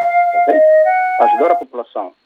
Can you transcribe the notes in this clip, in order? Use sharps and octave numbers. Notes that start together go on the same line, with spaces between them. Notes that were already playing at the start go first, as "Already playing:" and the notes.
Already playing: F5
D#5
F#5
G#5
F5